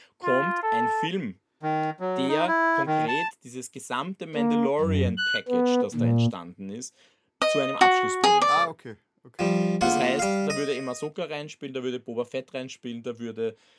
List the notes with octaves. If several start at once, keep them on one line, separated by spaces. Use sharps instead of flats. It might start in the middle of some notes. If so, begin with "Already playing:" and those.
F4
A4
D#3
F#3
D#4
E4
D#3
A5
A#3
F#2
F#6
B3
A#2
D#5
F#4
G#4
D5
F3 G3
E2 A#3 F4 F#5
G3 F5
D#5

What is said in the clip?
kommt ein Film, der konkret dieses gesamte Mandalorian-Package, das da entstanden ist, zu einem Abschluss bringen soll. ah, okay, okay. Das heißt, da würde eben Ahsoka reinspielen, da würde Boba Fett reinspielen, da würde